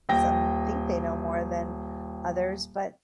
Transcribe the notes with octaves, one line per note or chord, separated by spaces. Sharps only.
D#1 G5 A#6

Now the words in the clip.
some think they know more than others, but